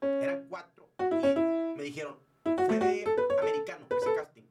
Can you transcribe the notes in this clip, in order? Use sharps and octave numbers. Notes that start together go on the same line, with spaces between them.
C#4
F#4
E4
C#4
E4
E4
F#4
A3
F#4
A4
B4
C#5
A4
B4
B4
A4